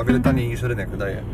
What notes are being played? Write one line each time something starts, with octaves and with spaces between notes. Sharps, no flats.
E1 B3
D#2 C4